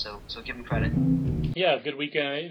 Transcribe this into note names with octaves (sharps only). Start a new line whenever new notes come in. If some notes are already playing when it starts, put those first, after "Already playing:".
A#1 D#2 A#2 D3
C#3 E3 C4
D1 D#2 B2 D3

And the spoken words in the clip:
So so give them credit. Yeah, good weekend.